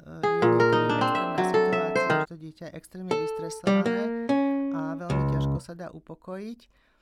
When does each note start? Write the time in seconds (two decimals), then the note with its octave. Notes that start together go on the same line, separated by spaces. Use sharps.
0.23 G#4
0.42 A#2
0.60 A#4
0.72 D#4
0.89 D4
1.01 C4
1.15 E5
1.38 F#3
1.54 A4
1.73 E5
1.95 C5
2.10 D#3
3.11 A4
3.67 G3
3.86 A#3
4.29 C#4
5.10 C#2